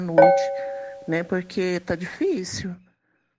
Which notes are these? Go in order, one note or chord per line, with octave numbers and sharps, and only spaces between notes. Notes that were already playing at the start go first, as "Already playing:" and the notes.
C#5 G5